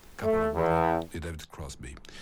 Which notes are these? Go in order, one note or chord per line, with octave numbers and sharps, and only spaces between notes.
A3
E2